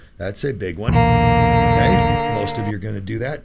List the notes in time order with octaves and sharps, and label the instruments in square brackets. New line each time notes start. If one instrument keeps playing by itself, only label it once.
[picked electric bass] B1 E2 A#2 [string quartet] D3 A#3